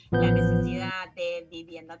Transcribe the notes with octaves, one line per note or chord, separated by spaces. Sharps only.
A1 F3 B3 B4 G6